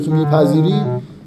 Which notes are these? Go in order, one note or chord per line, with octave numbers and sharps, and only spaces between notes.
D#3
D3
F3
D#3
D3
B2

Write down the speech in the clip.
که میپذیرید